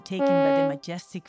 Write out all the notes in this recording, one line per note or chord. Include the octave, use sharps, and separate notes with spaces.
C#4